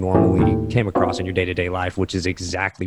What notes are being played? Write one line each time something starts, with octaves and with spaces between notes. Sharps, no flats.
F2 A2 E3 C#4 G4
D#2 A2 G5
B3 C4 D4 F4 F#4 C#5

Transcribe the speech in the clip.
normally came across in your day-to-day life which is exactly